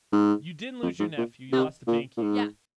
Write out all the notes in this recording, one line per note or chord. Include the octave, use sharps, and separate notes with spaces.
G#2
F2
G#2
A#2
C3
A#2
A#2
G#2